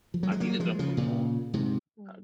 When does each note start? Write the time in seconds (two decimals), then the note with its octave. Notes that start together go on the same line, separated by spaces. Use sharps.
0.14 F3
0.23 F#3
0.31 G#3
0.40 F#3 A#3
0.60 F3 G#3
0.79 C#3 F3
0.97 A#2 C#3
1.53 G#2 C3